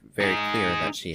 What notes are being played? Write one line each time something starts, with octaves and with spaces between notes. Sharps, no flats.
D#4 G#4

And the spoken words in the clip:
very clear that she